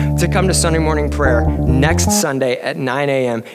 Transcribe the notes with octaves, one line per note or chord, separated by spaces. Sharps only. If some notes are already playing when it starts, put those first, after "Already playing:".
Already playing: D2 D3
D#2 D#3
D2 D3
D3
D#2 D#3
F2 F3
G#3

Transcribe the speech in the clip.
to come to Sunday morning prayer next Sunday at 9 a.m.